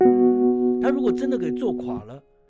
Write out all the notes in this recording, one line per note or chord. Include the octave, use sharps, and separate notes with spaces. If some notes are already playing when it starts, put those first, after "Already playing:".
B3 F#4